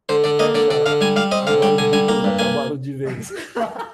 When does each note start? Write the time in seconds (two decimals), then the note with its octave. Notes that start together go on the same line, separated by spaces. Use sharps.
0.09 D3 C5
0.24 D3 D5
0.39 A#3 D#5
0.55 D3 D5
0.70 D3 D5
0.86 D3 F5
1.01 G3 G#5
1.16 G3 F5
1.32 C4 D#5
1.47 D3 F5
1.62 G3 G5
1.78 D3 G#5
1.93 G3 G#5
2.08 A#3 A#5
2.24 G2
2.39 A#3 G#5